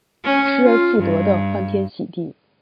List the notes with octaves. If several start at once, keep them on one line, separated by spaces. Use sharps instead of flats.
C#4
F4
G2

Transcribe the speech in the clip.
失而复得的欢天喜地，